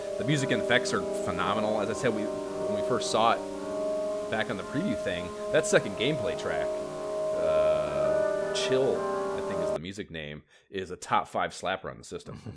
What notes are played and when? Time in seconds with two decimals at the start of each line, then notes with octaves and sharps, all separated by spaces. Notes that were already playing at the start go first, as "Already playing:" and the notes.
Already playing: G#2 E3 G3 C#4
0.29 G#2 E3 G3 B3
0.83 G#2 E3 G3
1.37 G2 D#3 F#3 C4
1.92 G2 D#3 F#3
2.46 G2 D#3 F#3
3.00 G2 D#3 F#3
3.54 A2 F3 G#3 C#4
4.08 A2 F3 G#3
4.61 A2 F3 G#3 F4
5.16 A2 F3 G#3
5.69 F#2 D#3 G#3 E4
6.24 F#2 D#3 G#3
6.78 F#2 D#3 G#3
7.32 F#2 D#3 G#3
7.86 G#2 E3 G3 D#4
8.04 D4
8.22 D4
8.40 G#2 E3 G3 B3
8.58 A#3
8.94 G#2 E3 G3 C4
9.13 C#4
9.31 D4
9.49 G#2 E3 G3 D#4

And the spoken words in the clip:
The music and effects are phenomenal. As I said, we when we first saw it back on the preview thing, that second gameplay track, uh, Chill, I think is the music name, is a top five slapper on the system, in